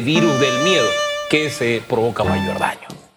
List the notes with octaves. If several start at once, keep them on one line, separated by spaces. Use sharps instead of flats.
A3 D5
F#2 D#3 G3 A5